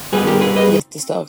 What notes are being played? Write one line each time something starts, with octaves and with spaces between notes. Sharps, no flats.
G2 G3 B3 G#4 B4
G4 A#4
G#4 B4
B4 D#5